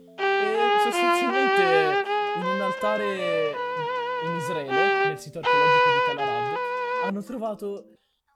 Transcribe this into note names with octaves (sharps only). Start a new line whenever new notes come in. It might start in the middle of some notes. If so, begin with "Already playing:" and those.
G4
G#4
F4
G4
G#4
C5
C5
D5
B4
G4
B4
G#4
B4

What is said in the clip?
E sostanzialmente in un altare in Israele, nel sito archeologico di Tel Arad, hanno trovato